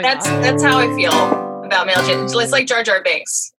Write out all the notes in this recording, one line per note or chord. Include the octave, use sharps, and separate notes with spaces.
A2 D3 A3
C4
G3 B3 F4 G4 F5
C3 G4
F#5